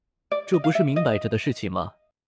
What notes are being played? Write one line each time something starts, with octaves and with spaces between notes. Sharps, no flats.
D5
D#5
F5
E5
D#5